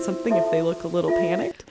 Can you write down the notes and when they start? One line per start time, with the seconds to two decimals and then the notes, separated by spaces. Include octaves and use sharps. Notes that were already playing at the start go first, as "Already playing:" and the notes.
Already playing: C4 E4 F4
0.30 F4 A4 E5 A5 C6
1.08 F4 A4 E5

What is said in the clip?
something if they look a little panicked.